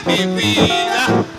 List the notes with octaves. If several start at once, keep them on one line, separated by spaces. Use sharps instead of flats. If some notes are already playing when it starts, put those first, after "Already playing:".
F3 C4 D#4 B4
F#3
G#2
G#1 F2 A3 C4 C#4 D#4
F#4 G#4 F5
A2 F3 G3 A#3 F#4 G4